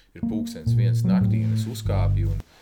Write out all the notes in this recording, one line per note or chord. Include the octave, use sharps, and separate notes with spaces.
A#3
A#2
F#3
A2
G1